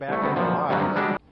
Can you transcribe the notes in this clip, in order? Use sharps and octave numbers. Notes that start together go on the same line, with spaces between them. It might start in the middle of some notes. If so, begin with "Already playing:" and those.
C2 A3
D2 B3 C4
F#2 A#2 F3
D2 G2 C3 F#3 C#4
G3 G#3 D4 F#4 G4 A4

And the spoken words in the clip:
back in their lives,